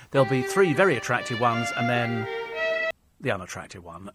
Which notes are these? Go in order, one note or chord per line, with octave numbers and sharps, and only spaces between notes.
G4
D5
D5
F5
G4
A#4
E5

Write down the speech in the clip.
There'll be three very attractive ones, and then the unattractive one.